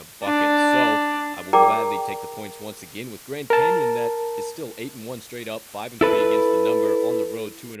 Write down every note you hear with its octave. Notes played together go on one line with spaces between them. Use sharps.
D4
G#4 A#4 D5 G5 A#5 D6
A#4 A5
E4 A4 B4